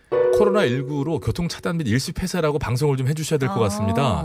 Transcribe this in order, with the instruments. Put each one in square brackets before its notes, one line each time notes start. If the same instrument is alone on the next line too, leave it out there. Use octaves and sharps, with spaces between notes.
[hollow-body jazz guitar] F#4 A#4 B4 D5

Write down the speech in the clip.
코로나 19로 교통 차단 및 일시 폐쇄라고 방송을 좀 해주셔야 될 것 같습니다.